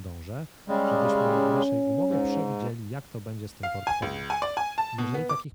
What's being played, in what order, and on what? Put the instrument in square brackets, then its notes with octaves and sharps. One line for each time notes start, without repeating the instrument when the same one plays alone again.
[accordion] C#3 G3 G#3
[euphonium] C#4
[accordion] G#2
[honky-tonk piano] F5
G#5
C#2
G#5
D5
G#5
A5
B2
B3
D6